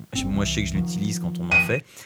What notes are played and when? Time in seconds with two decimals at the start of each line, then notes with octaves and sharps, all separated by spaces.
0.15 G1 C4
0.30 C2 E3
0.75 D#3 F3 F#3
1.51 D#7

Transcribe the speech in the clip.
Moi, je sais que je l'utilise quand on en fait,